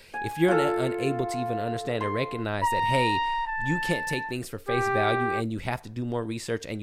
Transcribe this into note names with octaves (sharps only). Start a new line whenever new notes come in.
G#5
F4 A4
C6
A#5
A5
G4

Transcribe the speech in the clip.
if you're una- unable to even understand or recognize that, hey, you can't take things for face value and you have to do more research and